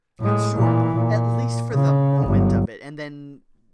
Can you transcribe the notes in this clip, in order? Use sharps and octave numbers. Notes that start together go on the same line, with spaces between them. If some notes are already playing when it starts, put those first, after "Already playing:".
A2 G#3
A#2 E3
A#2
C#3
G1 F#3